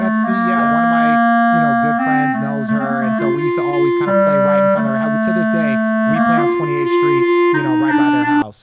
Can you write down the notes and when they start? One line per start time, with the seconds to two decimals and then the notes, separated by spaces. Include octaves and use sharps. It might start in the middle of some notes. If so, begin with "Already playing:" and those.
Already playing: A3
0.24 A#3
1.99 C4
2.33 A3
2.68 A3
2.79 C4
2.85 A#3
3.02 A3
3.19 F4
3.36 F4
3.72 F4
4.06 G3
4.76 A3
6.15 A#3
6.38 F4
6.61 F4
6.85 F4
7.20 F4
7.54 D#4
7.89 D4
8.24 D4